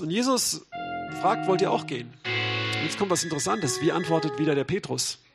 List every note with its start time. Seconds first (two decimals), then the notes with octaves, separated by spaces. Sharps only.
0.73 F1 F5
1.07 D#3 F#4 F5
2.26 A2 B3 C#4 F#4 C5
3.09 G#6 A6 B6
3.60 F#4
4.00 G#4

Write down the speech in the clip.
Und Jesus fragt, wollt ihr auch gehen? Und jetzt kommt was Interessantes. Wie antwortet wieder der Petrus,